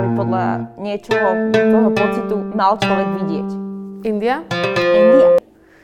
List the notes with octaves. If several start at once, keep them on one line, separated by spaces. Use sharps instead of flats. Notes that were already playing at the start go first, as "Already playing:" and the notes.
Already playing: A#2
A3
A3
G3
G3
F3
G3
F3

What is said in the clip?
by podľa niečoho, tvojho pocitu mal človek vidieť? India? India.